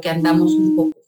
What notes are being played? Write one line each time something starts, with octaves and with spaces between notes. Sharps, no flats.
D#4